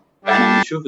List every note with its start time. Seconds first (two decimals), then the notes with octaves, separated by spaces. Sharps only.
0.25 G3 D4 A4